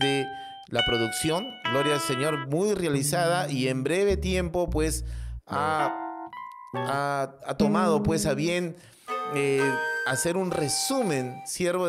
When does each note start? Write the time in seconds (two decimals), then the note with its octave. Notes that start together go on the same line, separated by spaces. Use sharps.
0.01 G5
0.79 F#5
1.65 E4
2.94 D3
4.10 D2
4.68 A#1
5.51 G2 B4
5.79 E4 F5 F#5 A5 A#5 C6
6.33 B5 C6
6.74 B2 G4 C#5 A5 G#6
7.60 G#3
9.08 B3 A4 C5 D#6
9.58 G#4 A#4 D#5 G6
10.49 G5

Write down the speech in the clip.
de la producción, Gloria al Señor, muy realizada y en breve tiempo pues ha, ha, tomado pues a bien eh, hacer un resumen, siervo